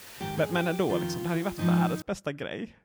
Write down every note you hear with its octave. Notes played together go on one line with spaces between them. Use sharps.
G#2 D#3 G4
G#4
G4
F2 D#3 F4
G#2 F3 D#4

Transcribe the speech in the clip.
Men, men ändå, liksom, det hade ju varit världens bästa grej.